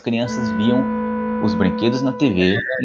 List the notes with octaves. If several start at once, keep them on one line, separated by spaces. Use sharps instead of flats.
E2 A3 B4